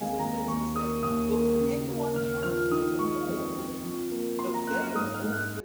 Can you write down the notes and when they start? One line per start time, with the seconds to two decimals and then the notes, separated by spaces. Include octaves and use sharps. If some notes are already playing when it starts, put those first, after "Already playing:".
Already playing: D#2 G#3 C4 F5 G#5
0.19 D#2 A#5
0.48 D#2 C#6
0.76 A#3 D#6
1.03 D#2 D#6
1.32 A#3
1.60 C#3
1.87 A#3
2.16 D#2 F6
2.43 F3 F6
2.71 D#3 D#6
2.99 G#3 C#6
3.28 F2
3.56 C4
3.84 F3
4.11 A#3
4.39 A#3 C6
4.54 A#5
4.67 F#2 F#6
4.82 F6
4.96 G#2 D#6
5.14 F6
5.23 G#2
5.32 F#6